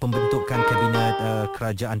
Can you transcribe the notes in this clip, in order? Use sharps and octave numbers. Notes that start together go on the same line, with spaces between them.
G#4 C5
D#4 A#4
G4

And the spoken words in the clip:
pembentukan kabinet uh, kerajaan